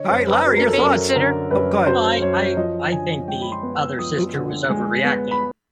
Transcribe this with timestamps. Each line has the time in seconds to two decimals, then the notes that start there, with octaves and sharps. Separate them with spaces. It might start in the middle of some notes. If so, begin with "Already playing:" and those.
Already playing: D3 C#5 D#5
0.09 F#2 C5
0.27 B4
0.45 F#3 B4
0.57 A#4
0.68 A4
0.79 F#2 A#4
1.15 D3 A#4
1.51 F#2 B4
1.86 F#3 C5
2.22 F#2 C#5
2.57 F3 D#5
2.92 D3 G#5
3.28 G#3 G5
3.42 B5
3.52 C6
3.63 B3
3.76 E6
3.99 F3 D#6
4.34 D3
4.70 G#3
5.04 B3
5.31 B5